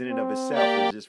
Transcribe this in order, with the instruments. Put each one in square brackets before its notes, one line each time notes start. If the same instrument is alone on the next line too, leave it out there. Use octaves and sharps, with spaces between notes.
[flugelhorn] C4
[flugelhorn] A#3 [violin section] G4 D5 G5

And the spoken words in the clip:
in and of itself. Is just